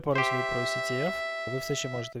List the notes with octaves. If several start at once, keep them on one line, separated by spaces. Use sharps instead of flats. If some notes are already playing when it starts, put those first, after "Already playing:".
G4 C5 E5